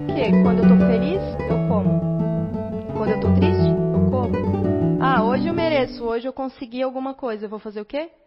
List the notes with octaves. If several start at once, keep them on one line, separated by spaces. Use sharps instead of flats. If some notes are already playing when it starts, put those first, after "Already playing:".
Already playing: D3 B4
A3 G4
A4
F#3
B4
D2 A4 C#5
F#3 G4 B4
D2 B4 D5
D2
D2
D2
B4
E3 A4 C#5
F#2
E3
E3
A3
G2
A3
A3
C#3
A4
G3 G4 B4
F#2 G4 B4
G3 F#4 A4
E3
E3
F#2
G2
C#5
G2 B4
G2 A4
G4
A2 D4 F#4
E3
E3
G3
B2
B2
A4